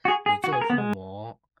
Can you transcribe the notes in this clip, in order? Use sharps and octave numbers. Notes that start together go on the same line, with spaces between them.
F#4
G#4
G#4
F#4
G#4
A#4
B3
G#3